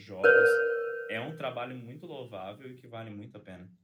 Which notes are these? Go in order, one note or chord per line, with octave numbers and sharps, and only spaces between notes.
A#4 B4 C#5